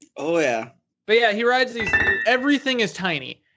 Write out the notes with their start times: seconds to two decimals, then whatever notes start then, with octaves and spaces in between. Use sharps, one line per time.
1.80 B6
1.87 E7
1.93 A6
2.00 A#6
2.07 A6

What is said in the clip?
Oh, yeah. But yeah, he rides these, everything is tiny.